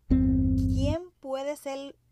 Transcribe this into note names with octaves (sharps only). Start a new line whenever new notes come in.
G1 E2 C4